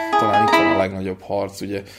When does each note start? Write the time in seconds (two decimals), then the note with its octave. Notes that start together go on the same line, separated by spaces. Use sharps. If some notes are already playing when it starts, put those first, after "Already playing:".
Already playing: E4 A5
0.13 G#4
0.33 G#4
0.48 A#5
0.53 E4 B5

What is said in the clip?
Talán itt van a legnagyobb harc, ugye